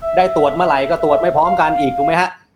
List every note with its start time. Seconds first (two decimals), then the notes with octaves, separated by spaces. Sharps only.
0.02 E5
1.45 F5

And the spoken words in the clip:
ได้ตรวจเมื่อไหร่ก็ตรวจไม่พร้อมกันอีกถูกไหมฮะ